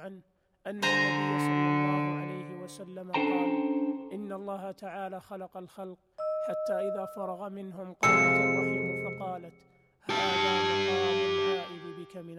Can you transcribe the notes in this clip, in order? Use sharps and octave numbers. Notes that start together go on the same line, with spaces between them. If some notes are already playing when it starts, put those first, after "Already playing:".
D3 C5 G#5 A#5
C#4 D4 A4 C5 G5 A#5
D#5 E6
F2 C3 G#3 E6 C#7
G4 A5